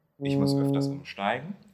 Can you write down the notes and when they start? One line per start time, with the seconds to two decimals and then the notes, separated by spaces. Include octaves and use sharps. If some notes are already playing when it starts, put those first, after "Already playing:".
0.22 C#3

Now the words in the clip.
Ich muss öfters umsteigen.